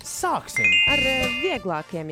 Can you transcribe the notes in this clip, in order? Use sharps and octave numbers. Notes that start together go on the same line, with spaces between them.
C7
D#7
F7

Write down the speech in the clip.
Sāksim! ar uh, vieglākiem